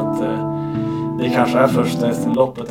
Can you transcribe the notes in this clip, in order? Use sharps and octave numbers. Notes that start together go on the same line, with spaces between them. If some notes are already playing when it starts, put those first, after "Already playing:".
Already playing: D3 A3 E4
B2 A3 E4
B3
C3 E3 G3 C4
D4